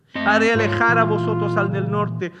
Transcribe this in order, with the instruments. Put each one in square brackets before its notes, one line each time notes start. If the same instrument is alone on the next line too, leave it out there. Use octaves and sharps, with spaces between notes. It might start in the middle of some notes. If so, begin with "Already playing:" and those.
[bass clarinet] A3 [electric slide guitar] C4 D#5
[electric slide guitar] G#2 C#5 [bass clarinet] F4
[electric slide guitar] A#2 E3
[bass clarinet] C#3